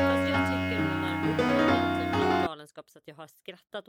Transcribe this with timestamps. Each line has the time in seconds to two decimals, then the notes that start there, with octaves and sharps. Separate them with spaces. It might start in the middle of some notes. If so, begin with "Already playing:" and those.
Already playing: F#2 C#4
0.34 F#2
0.78 D#3
1.23 D#3
1.39 B3
1.49 C#4
1.59 D#4
1.68 F#2 F4
2.13 F#2 G#4
2.22 F#4
2.30 F4